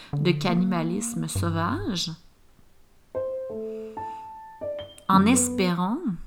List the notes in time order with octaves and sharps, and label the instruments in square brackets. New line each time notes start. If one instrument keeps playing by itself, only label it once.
[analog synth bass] D3
A#3
G2
[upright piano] C5
A3
A5
D5
G7
F#2
B3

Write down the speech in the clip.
de cannibalisme sauvage, en espérant